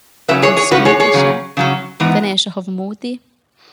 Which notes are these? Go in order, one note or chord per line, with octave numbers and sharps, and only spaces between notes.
C#3 F#3 C#4 B4 E5
G#4 C#5
G#4 C#5
C#3 F#3 C#4 F#4 B4
G#4 C#5
G#4 C#5
C#3 F#3 C#4
C#3 F#3 C#4
G#2 E3 B3